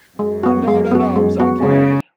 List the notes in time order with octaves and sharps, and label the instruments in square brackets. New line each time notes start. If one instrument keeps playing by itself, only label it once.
[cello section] F#2 [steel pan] G#3
[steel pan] B3 F#4
G#3
B3 F#4
G#3
B3 F#4
[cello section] C#3 [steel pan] G#3